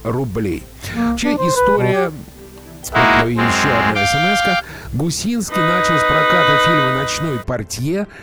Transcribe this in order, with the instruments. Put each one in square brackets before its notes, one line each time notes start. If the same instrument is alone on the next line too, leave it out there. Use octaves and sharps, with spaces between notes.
[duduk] A#3
D4
C5
B4
B2
G4
[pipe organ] G#3 A#3 D#4 E4 F#4
F#2 G#3 C4
F5 G5 D6
[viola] D#4 B4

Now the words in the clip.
рублей. Вообще история вот ну, еще одна смс -ка. Гусинский начал с проката фильма «Ночной портье»